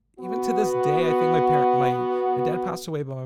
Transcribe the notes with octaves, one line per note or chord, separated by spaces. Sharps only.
B3 F#4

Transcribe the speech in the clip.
even to this day, I think my parent, my my dad passed away, but my